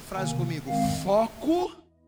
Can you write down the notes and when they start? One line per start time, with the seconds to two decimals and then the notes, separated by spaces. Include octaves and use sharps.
0.14 C3 D#3 A#3 G#5
0.67 D#3 G#3 C4 F5